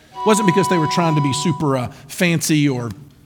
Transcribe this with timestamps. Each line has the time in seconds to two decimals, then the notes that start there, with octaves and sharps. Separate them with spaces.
0.15 F#4 B5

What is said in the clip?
wasn't because they were trying to be super uh, fancy or